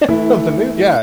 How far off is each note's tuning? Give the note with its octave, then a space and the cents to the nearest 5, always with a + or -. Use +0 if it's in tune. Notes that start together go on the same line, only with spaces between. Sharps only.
E3 -30 A3 +0 E4 +0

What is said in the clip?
of the movie. Yeah.